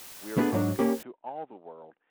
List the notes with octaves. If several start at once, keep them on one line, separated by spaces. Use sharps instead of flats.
A3 B3 D4 G4 G#4
G#2 F#3 D4
A#3 C#4 G4